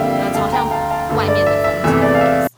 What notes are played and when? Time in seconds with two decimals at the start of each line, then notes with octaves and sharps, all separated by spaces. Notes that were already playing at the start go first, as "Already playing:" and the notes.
Already playing: F2 D3 G3 A#3 E5 F5 G5
0.34 D2 D3 A3 F5 A5
0.53 G5 A#5
0.71 F5 A5
0.91 F5 A5
1.09 G2 D3 A3
1.28 D5
1.46 E5
1.64 E5
1.83 E2 C3 E3 A3 E5
2.02 D5
2.15 F5
2.21 E5